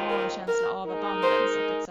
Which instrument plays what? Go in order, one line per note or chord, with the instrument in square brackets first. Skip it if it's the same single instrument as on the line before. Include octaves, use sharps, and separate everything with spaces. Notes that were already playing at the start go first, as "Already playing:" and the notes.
Already playing: [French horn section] D#2 D#3 C4 F4
[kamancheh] A#4
A#4
[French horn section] G#3 D#4 A#4
[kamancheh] C5